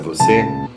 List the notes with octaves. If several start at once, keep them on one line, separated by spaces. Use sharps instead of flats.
C#2 A5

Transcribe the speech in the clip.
você.